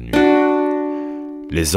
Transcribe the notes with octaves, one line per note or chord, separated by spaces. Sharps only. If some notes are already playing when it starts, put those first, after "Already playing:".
D4 F#4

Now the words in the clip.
nuit. Les